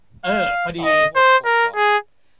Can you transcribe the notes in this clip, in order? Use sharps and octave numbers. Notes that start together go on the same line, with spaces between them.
F5
D#5
C5
A#4
G#4